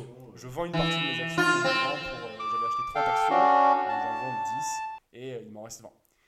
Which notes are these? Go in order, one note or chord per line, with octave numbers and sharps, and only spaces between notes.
E3
F4
C4
D6
A4 F5 G5
C#4 D4 F#4
A5